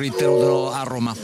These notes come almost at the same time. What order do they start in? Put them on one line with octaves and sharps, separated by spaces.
F#4 A#4 A5 D5 C#5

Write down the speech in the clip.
ritorno a Roma?